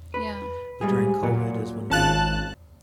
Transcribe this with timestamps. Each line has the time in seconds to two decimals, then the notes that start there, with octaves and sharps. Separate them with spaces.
0.14 B4
0.81 G#2 G3 G#4
1.23 A#2 F#3
1.90 G#1 C#4 F4 A5 F#6